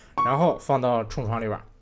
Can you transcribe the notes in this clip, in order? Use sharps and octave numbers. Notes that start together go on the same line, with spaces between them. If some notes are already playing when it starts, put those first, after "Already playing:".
C#6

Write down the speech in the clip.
然后放到冲床里边，